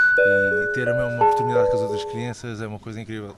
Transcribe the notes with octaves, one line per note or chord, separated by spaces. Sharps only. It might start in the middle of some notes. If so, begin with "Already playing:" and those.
Already playing: F#6
B4 D5
G#4
D5
G#4 A5
B4 D5
G#4